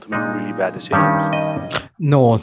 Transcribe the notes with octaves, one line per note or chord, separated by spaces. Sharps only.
A#2 G#3 D#4
G2 D#3 G3 C#4
D#5